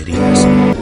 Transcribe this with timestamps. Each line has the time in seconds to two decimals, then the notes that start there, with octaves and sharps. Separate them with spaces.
0.13 D3 G3 B3